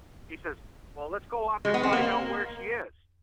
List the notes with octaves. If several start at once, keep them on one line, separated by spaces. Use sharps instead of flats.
G#3
B3
C4
A#3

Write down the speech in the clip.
He says, well, let's go up and find out where she is,